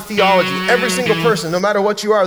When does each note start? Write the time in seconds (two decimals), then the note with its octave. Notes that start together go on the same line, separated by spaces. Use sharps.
0.18 F#3
1.07 E3